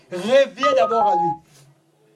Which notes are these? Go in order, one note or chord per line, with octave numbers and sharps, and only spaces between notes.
D#6
C5
D#6
E6
G#5